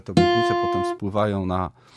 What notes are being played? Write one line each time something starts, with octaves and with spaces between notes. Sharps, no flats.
F4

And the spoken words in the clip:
te obietnice potem spływają na